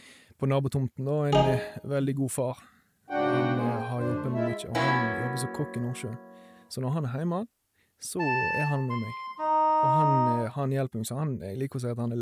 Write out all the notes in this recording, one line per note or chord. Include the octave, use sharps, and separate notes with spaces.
D#4 G#4
G#2 C#3 D4 F#4 F#5 G5
A#3 G#4 C5
G5
F#2 D3 D4 C5
A3
G#3 E4 F4 E5
F#3 A#3 B3 C#4 E4
A5
C6
D#4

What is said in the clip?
på nabotomten da en eh, veldig god far. Han eh, har hjulpet meg mye, og han jobber som kokk i Nordsjøen. Så når han er hjemme, så er han med meg. Og han, eh, han hjelper meg, så han, jeg liker å si at han er